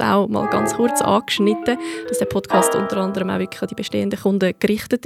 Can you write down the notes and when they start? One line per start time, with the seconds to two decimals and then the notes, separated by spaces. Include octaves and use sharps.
0.38 D2 A2 A3 G4 G#4 G#5
0.79 C#4 D4 G#5
1.37 E4
1.50 F5
1.63 G#4
1.76 E4
1.93 A4
2.05 B4
2.24 G4
2.50 E3 C4 E4 A#4 D#5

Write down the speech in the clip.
auch mal ganz kurz angeschnitten, dass der Podcast unter anderem auch wirklich an die bestehenden Kunden gerichtet